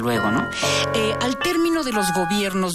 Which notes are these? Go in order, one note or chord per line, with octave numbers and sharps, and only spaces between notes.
F1 F4 F6 A#6 F#7
F#1 A4 C#5 D5
D6 A6 E7 F#7
G#5 F#6